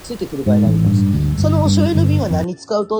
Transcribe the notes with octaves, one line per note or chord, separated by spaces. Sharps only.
G#2
A1
G2
D2
G1
G2
G1
F2